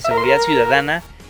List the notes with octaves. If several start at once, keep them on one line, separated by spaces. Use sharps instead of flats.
E5
A#4
C6
A#4